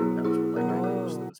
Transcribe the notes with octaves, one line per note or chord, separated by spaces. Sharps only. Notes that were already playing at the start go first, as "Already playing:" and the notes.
Already playing: B2 F#3 B3 E4 G#4
E4 G#4
B2 F#3 B3 A#4
G#4
F#4 A#4